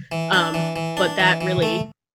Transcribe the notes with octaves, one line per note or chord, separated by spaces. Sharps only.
E3
D4
E3
E3
D4
E3
E3
A3